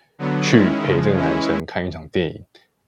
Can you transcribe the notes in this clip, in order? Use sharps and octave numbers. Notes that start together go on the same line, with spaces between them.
D3 F#3 B3
D#3 G#3 C#4 E4
C#3 F3 G#3
E3 G#3 C#4 E4